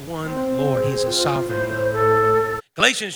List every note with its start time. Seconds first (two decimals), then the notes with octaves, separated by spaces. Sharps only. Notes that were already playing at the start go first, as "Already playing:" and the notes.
0.25 C4
0.74 G#4
1.07 F4
1.48 A2 C5
1.92 A4